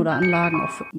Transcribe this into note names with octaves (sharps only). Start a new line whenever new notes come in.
G6
C#7
D#7
D#7
C#6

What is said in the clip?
oder Anlagen auch